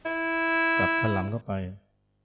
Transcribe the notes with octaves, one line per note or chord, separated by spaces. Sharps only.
E4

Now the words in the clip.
กลับถลำเข้าไป